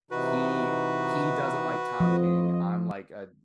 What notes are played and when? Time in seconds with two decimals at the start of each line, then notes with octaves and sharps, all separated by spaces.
0.11 C3 E3 D#4 F#4 B4
2.00 F2 F3 D#5